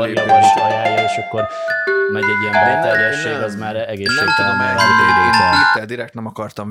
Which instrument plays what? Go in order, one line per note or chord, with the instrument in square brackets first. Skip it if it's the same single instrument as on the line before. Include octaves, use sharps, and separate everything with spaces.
[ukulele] D5
G5
A5
A5
D5
F5
F5
[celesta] E5 D#6
F#6 A6
G4 F#6
B5 F#6 C7
E5 F#5 G#5 A#5 F#6 G#6
F#6 G#6 A#6
[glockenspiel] F6 G#6
A5 F6
B5 C6 G6 C7
G#5
A5 A#5 A6
F6 F#6